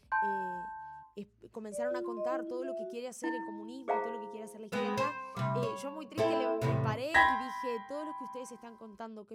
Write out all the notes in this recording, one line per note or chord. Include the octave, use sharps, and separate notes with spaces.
A5 C6 G6
D5
F4
C6
D#5
E4
F4
E5
F#4
E4
G#4 C5 F5 A#5
G#3 B3 C4
C5
C3 G3
C#5
C4 E4 A4
E2 A2 C3
G5 B5 C6 G#6 A#6 B6